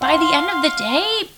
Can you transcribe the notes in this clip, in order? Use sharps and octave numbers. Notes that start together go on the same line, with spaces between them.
F5 F#5 C6